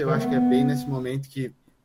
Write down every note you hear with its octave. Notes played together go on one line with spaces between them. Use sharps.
D#3
A3
B3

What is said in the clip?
Eu acho que é bem nesse momento que